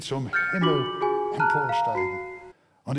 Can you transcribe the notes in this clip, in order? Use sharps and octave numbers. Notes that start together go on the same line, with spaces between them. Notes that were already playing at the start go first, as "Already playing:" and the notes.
F6 G6 A6 C#7
D4 F4 F#4 D6 F#7
F#4 G#4 G#5
A5 A#5 F6 F#6
F5 A#5
F#4 C7